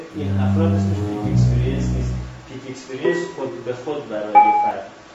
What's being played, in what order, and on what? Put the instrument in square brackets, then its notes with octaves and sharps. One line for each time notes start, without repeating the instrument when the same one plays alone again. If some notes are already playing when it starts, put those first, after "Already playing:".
[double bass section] G2
G#2
B1
B1
[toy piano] F4
G#5